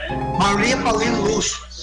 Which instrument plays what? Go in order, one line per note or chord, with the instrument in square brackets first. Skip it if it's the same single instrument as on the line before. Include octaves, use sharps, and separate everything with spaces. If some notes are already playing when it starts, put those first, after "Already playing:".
[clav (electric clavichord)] D2 C3 F3 G#3 C4 [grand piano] G#5
[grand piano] G#5
A5
[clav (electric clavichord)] F#2 D#3 G3
[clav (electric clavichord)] F2 D3 F3 G#3 C#4 [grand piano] F5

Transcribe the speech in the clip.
Maria Paulino Lúcio,